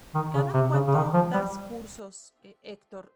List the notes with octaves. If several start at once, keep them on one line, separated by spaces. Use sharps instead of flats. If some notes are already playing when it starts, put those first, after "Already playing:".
D#3
C#3
C3
C#3
C#3
D#3
F3
G3